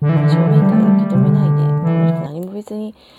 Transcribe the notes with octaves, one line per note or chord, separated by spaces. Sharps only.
D3
E3
D3
E3
D3
G3
A3
G3
C3
D3
E3